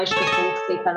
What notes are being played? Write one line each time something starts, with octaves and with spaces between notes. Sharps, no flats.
A4
C#5
G#5
D#5
A4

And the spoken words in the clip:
és köszönjük szépen